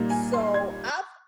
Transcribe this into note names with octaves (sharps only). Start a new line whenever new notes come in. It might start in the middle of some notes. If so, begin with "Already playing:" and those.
Already playing: A#2 G3 A#3 D#4
G#5
C6
G#6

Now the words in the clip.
So I've